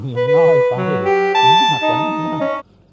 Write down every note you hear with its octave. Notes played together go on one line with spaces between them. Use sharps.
B4
B4
F#3
G4
A5
D#4
C#4